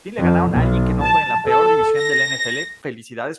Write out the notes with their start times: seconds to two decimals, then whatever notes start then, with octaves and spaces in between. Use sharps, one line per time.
0.18 F2
0.51 B1
1.02 A5
1.47 A4
1.98 A#6